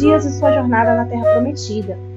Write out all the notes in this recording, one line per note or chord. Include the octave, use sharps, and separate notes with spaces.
G#4
D#5
E5
D#5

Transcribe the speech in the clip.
dias de sua jornada na terra prometida.